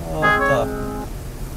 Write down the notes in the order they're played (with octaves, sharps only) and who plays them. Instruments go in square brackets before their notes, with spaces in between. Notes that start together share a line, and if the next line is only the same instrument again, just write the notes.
[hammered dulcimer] G#3 C4 [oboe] G#4
[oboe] C#5